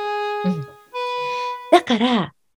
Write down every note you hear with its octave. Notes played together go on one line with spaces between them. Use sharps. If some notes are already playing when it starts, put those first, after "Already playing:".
Already playing: G#4
B4